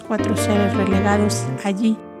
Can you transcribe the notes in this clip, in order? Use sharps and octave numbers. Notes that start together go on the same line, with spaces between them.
G2 C4 D#4
A#3 D4
A#3 D4
A3 C4
F#2 G3 A#3
G2
F#2 G3 A#3
G2
A2
A#2
C3